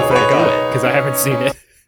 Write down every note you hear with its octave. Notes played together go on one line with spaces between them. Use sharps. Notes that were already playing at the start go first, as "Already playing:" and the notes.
Already playing: C#2 B2 D#4 G#4 C#5
B4
C#5
D#4
C#4
C#4